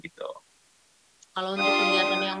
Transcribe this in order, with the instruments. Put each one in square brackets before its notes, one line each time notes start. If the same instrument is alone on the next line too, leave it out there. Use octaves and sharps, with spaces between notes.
[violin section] D4 F4 G4 [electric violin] D#6